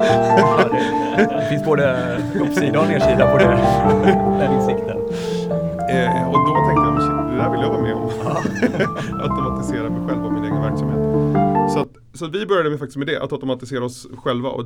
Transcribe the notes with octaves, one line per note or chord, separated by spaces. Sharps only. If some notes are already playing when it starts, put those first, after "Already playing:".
Already playing: G3 A#3 F4 E5
A#2 G5
A#3 A5
C6
A3 D6
D4 A5
D4 A5
A3 F5
D3 E5
G3
F2
D4
D4
D4
A2
G3
C2 E5
C2 D5
C2 F4
A#2 G4
G2 A4
G2 G4
G3 G4
G3 A4
C5
A3 A#4
A3
A#4
F3
A4
F3
E2 D5
E2
F5
F3
A5
C3
D3 C6
C6
D2 A#5
D3 D6
D3 E6
E4
A#2
A3
A#2
A3
E4
G2
A3
E3 D6
C2
E6
C2 C6
D6
C2
D4
F3
D4
D4
D2
D2
A3
D3
G3 F5
A#3 A5